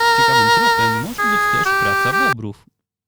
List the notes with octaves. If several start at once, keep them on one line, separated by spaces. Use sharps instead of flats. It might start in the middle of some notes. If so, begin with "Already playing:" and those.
Already playing: A#4
G#4
G4
G4